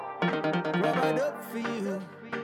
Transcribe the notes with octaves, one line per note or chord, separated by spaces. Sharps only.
F3
D#3
D#3
F3
D#3
F3
D#3
F3
D#3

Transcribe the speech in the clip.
Rubber duck for you.